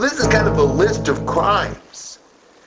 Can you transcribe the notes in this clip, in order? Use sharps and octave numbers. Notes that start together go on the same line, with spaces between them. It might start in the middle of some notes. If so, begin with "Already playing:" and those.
A1 D#3 A3 C#4 A#4 D#5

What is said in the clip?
this is kind of the list of crimes.